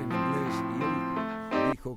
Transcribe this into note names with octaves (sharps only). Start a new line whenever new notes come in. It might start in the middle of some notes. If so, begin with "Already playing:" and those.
Already playing: A2
F3 C4
A2
F3 C4
A3
C4 D#4 G4 D5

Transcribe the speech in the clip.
en inglés y él dijo